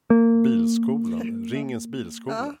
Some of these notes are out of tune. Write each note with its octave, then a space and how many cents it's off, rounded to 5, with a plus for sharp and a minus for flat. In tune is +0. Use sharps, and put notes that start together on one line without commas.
A#3 -25